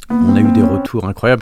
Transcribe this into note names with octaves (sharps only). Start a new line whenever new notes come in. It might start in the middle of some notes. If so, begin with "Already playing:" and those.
A#3 B3
C4
C4
C#4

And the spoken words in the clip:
On a eu des retours incroyables.